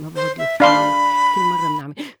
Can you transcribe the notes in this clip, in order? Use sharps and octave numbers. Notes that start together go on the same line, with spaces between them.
C5
E5
D4 F5 B5 C6